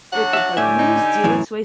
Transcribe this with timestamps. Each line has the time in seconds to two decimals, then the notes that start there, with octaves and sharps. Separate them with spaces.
0.12 F#3 D4 F#4 F#5
0.33 E5 F5
0.57 A2 D3 G4 E5 G#5
0.79 D#4
1.24 F#2 A2 E3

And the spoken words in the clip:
эту богиню сделать своей